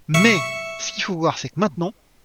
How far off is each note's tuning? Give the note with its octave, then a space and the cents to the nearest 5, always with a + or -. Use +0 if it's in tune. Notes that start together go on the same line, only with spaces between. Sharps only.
E5 +0 C#6 +0